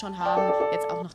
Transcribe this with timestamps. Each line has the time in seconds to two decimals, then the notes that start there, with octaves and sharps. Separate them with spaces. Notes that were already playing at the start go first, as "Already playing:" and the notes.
Already playing: A5
0.21 A5
0.25 D5 G5
0.36 A4 D5
0.48 A4 D5
0.60 A4 D5